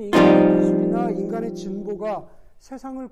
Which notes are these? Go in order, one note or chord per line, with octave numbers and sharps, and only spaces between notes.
F3 G3 C4 D#4 F4